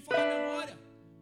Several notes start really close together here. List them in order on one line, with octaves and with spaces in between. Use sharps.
B4 E5 D4